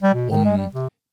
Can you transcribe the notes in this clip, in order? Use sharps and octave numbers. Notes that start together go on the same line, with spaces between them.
G3
B2
D#3
G#3
G3
C3